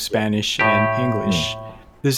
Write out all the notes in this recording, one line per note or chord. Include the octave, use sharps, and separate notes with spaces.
A2 G4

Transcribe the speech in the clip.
Spanish, and English. Does